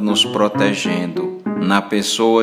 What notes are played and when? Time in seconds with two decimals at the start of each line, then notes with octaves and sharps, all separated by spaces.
0.09 A2
0.24 B2
0.55 C#3
0.85 G#3
1.16 F#3
1.46 G#3
1.56 G#3